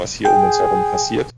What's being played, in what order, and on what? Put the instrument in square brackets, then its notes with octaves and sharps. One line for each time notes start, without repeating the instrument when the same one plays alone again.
[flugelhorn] G#4 [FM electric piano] G5